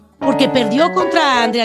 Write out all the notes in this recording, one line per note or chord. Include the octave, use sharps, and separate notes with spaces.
D3 C#4 D4 D#5 A#5
F#3 G#6 B6
E4 F#4 G4 C#5 B5
D#4 A4 B4 F#5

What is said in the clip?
Porque perdió contra Andrea